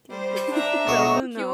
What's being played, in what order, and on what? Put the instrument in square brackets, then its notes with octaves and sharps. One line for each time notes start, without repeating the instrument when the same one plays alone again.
[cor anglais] G3 [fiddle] C5
[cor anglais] D4 [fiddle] E5 A#5
[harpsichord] B1 F#3 D#5 [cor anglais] F#4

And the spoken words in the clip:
¿qué onda? No, pues ¿Qué no.